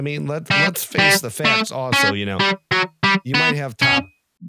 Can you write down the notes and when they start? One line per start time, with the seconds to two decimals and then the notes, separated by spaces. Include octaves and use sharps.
0.51 G3
0.99 G3
1.45 A3
1.93 C#4
2.40 G3
2.72 F#3
3.04 G3
3.35 B3
3.82 C#4